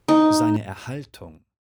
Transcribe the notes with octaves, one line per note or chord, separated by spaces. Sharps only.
D#4